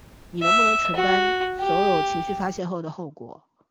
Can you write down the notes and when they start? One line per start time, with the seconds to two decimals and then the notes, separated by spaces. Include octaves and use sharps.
0.42 E5
0.96 F#4
1.60 G4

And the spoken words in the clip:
你能不能承担所有情绪发泄后的后果，